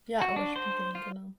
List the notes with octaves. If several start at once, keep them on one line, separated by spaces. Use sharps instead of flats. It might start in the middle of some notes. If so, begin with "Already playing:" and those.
F#4
D4
C5
F4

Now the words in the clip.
Ja, oder spiegeln, genau.